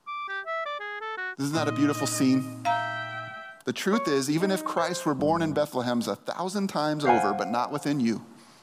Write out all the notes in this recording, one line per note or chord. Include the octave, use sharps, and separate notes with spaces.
D6
G4
E5
D5
G#4
A4
F#4
A#2 D#4 D#5 C6
E5 F5 G5 A#5
C#5
D#4
C5
G1
C5 F5 F#5 G#5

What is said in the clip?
Isn't that a beautiful scene? The truth is, even if Christ were born in Bethlehem a thousand times over, but not within you,